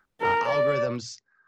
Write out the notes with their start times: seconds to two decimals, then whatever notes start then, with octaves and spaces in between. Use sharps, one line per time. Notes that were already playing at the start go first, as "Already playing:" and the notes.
0.21 A#4
0.49 D5